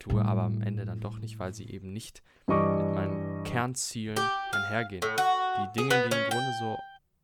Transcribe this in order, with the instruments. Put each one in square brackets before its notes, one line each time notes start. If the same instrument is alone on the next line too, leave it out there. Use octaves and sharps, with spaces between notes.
[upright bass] A2 G3
[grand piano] G2 E3 G3 D#5 C#6 D6
[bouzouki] G4
F5
A2
F#4
G#4
B3
C#4
G5